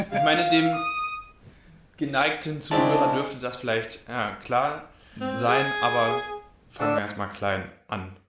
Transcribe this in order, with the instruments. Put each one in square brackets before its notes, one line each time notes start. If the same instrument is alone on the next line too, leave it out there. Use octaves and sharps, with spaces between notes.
[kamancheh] F5
D#6
[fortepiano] C#3 D4 E4 [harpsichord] G#3 C4 [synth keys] A5
[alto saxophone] C4
G#4
[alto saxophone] D3 [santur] D4 D5 E6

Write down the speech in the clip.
Ich meine, dem geneigten Zuhörer dürfte das vielleicht ja, klar mhm. sein, aber fangen wir erstmal klein an.